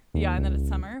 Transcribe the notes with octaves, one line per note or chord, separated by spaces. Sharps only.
D#2
C#2